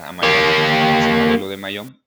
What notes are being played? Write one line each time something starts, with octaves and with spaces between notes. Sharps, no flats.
A#3 G4